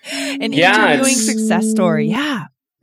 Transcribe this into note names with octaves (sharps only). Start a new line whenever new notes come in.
C#4
B3
A3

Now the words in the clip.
An yeah, interviewing success story. Yeah.